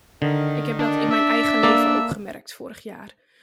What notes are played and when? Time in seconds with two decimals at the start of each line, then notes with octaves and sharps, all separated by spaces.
0.22 D3 D#3
0.79 D4
1.10 E5
1.63 A#3 A4 D5